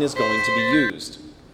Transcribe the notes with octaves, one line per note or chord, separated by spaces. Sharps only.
C5 B6
B6
A6
G6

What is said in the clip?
is going to be used.